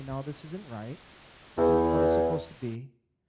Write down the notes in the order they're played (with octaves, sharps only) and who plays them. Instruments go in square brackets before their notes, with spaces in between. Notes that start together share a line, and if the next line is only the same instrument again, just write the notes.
[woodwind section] E2